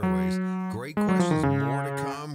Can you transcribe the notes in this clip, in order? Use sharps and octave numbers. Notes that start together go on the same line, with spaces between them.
F#3
G#3
F#3
F3
D#3
C#3